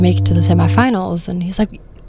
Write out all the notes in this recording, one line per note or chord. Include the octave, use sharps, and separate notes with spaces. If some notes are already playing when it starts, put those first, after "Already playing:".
Already playing: G2